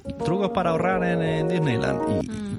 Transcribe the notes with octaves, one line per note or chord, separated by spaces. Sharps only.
C#4
A#3
G#4
A#3
C#4
G#3
G#3
C#4
F#3
F#4
F#3
F#4
G#3
D#4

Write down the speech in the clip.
trucos para ahorrar en, en Disneyland y Mm.